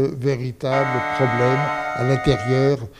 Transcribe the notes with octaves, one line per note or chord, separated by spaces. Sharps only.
D3 D#5 F5 F#5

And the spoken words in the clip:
véritable problème à l'intérieur